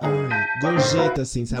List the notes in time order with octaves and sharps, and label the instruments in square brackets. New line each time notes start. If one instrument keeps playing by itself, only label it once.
[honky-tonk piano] D#4 G#4
A5 G6 A#6 B6 D#7
C#5 G5 D6 D#6 A#6
G1 G#2 C5 A6 C7
E4 F#4 B4 F5 A#5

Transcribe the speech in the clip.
Ai, gorjeta, assim, sabe?